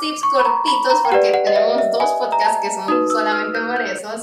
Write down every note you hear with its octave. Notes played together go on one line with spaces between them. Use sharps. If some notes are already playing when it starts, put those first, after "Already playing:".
Already playing: D6
C#6
B5
A#5
B5
A#5
G5
G4 B4 D5 F#5
F#5
D#5
E5
E5
G#5
A#5
A5
D#4 F#4 B4 D#6
E6
F6
G6
G6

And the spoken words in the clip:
tips cortitos porque tenemos dos podcasts que son solamente por eso,